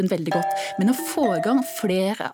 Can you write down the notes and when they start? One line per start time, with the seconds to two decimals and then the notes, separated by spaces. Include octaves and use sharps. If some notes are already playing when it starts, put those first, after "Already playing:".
0.31 D5 D#5 G5 B5
0.99 E4
1.23 E5 F5